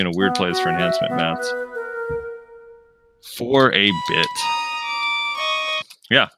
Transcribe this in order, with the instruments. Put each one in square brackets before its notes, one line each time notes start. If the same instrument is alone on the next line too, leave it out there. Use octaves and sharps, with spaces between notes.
[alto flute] B3
F#4
E5
B3
B4
A#4
[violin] B5
A#5 D#6
D6
D#5 C#6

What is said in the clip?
in a weird place for enhancement mats. For a bit. Yeah,